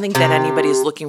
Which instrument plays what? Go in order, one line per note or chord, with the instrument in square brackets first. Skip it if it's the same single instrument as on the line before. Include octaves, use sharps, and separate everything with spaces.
[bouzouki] C3 G4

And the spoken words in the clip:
think that anybody is looking